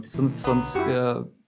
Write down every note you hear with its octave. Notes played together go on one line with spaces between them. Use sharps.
A#2 E3
B1 D3 F#3 B3
F#2 E4 F#4 G4